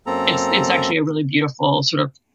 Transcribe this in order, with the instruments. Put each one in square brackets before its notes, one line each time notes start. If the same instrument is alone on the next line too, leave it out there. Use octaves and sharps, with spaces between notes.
[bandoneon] F#2 A#3 C4 A4 A#5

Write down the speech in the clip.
It's it's actually a really beautiful sort of.